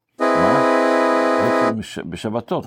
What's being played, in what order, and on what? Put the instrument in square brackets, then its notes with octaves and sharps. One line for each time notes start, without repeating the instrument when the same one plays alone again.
[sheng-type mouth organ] C4 E4 G#4 B4 D#5